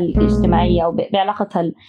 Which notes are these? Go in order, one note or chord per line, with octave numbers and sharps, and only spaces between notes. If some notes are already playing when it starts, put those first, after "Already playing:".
B1 G#3 A3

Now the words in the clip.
الاجتماعية أو بعلاقتها